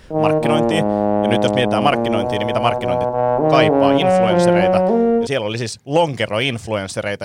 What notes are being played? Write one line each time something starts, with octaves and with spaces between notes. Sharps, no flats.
D#3
A#2
G#2
G#2
A#2
B2
B2
B2
D#3
C#3
F#3
F3
F#3
A#3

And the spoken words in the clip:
markkinointia. Ja nyt jos mietitään markkinointia, niin mitä markkinointi kaipaa influenssereita. Ja siellä oli siis lonkero-influenssereita.